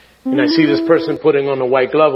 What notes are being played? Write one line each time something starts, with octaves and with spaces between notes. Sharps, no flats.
C4
D4
E4
E4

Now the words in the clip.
And I see this person putting on a white glove.